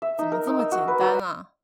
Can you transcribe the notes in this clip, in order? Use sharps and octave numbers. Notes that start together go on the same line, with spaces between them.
E5
D#4
A#4
D#4
E6
F#4
B4
F#3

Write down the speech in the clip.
怎么这么简单啊？